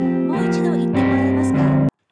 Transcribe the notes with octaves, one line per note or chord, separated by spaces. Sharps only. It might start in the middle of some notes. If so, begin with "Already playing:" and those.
Already playing: F3 C4 G4
F3 A#3 G4
G2 G3 C4 G4
F2 D3 G3 C4